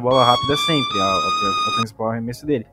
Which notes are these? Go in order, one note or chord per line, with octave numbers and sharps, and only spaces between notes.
C#6
D6
D#6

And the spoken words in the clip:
bola rápida sempre, é o, o principal arremesso dele.